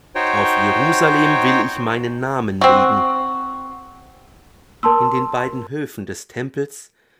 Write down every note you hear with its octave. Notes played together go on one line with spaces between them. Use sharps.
D#4 F#4 C5 C#5 G5
C4 F#4
A#4 A5 C6 E6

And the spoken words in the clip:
auf Jerusalem will ich meinen Namen legen. In den beiden Höfen des Tempels